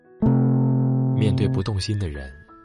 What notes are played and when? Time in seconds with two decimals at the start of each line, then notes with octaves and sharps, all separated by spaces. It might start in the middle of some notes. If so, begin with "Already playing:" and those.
0.22 C3 A3